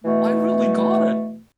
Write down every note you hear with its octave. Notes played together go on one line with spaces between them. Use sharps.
B2 E3 A3